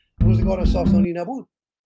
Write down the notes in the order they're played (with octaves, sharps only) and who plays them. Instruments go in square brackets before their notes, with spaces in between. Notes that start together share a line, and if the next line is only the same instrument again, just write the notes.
[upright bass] A2
G#3
E3 C4
D3 G3